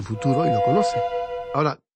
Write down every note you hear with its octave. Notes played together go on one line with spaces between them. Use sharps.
B4 F5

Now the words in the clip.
futuro y lo conoce. Ahora,